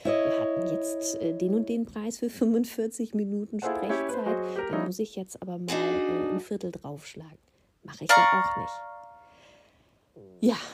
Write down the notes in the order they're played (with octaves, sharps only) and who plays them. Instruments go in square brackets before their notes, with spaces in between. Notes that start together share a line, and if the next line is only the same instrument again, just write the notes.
[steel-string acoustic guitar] E4 C#5 D#5
[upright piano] E4 F4 G#4 A4 C5 F#5
C#4 E4 G4
B4 C5
F#3 F#4 G#4 C5 D#5
G4 A#4
G3 A#3 C#4 D#4 E4
[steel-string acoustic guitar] D4 D#4 F#4 G#4
[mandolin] D5 F5 A#5 C#6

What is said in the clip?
Wir hatten jetzt äh, den und den Preis für 45 Minuten Sprechzeit. Dann muss ich jetzt aber mal äh, ein Viertel draufschlagen. Mache ich ja auch nicht. Ja,